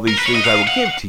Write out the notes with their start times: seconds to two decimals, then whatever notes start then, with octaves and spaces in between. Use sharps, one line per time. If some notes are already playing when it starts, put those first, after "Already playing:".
0.08 A#4
0.17 B4
0.26 C#5
0.35 D#5
0.44 F5
0.67 F#5